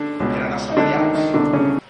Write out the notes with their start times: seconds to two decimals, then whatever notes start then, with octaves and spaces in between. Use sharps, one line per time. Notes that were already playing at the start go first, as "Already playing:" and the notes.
Already playing: D3 D4
0.20 C#2 B2
0.71 D#4
0.77 D3 D4
0.96 D#3 D#4
1.15 D#3 D#4
1.34 C2 B2 D3 D4
1.53 C#3 C#4